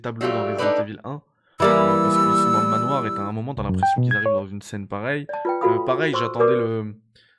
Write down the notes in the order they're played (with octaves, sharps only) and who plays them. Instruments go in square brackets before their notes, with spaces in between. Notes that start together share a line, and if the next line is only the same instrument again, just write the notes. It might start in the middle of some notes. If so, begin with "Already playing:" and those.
[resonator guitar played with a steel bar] F#3 G3 A3 F4 G4
D4 D#4 G4 A4 B4 D5
[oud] E3 G3 A#3 [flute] E6
[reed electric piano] C2
F#2
G5
B2
G#6
C#5
[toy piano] D5 A5
F4 B4 G5
F4 F#4 A4 F5 B5 D#6
C5 C6 C#6 E6
F#4 A#4 B4 D5 D6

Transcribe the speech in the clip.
tableaux dans Resident Evil 1 Euh, Parce qu'ils sont dans le manoir et t'as un moment, t'as l'impression qu'ils arrivent dans une scène pareille. Euh, pareil, j'attendais le...